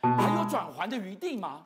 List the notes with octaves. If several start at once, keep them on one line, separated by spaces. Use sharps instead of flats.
B2 A5
G#3 B5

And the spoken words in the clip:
还有转圜的余地吗？